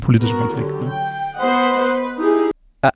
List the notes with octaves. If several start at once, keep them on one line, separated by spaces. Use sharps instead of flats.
B3 F#4 A#4
D3 F#3 G4
G5
B3 B4 C5 D#5 F#5
B4
D#4 E4 G4 G#4